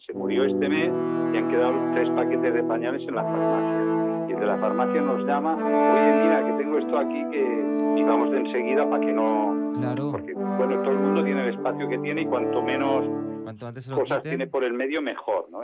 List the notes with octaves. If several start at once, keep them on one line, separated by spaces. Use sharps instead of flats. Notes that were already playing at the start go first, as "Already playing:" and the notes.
G2 B2
B2 E3
E3 A3
G3 B3
A3 D4
B3 E4
A3 D4
A3 D4
G3 B3
D3 G3
A2 D3